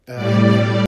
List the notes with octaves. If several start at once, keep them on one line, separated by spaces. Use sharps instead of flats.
A2 G3 D5